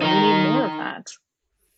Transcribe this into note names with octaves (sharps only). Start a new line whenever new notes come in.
D#4 A#4 A#5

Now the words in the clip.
And we need more of that.